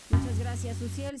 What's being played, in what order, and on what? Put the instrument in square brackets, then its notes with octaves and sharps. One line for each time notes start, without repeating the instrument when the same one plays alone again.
[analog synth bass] F#2